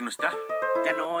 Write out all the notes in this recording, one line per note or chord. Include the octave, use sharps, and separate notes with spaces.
D5
A4
D#5
C5
E4
E5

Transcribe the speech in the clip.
no está. Ya no,